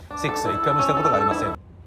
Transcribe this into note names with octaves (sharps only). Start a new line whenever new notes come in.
D4
A4
E4 E6
A4
C#4
A4
A4
E4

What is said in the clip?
セックスは一回もしたことがありません。